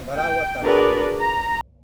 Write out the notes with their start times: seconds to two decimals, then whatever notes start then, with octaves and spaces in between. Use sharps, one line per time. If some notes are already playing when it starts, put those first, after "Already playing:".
0.17 G5
0.62 D4 F#4 G#4 A#4 B4 D5
1.20 A#5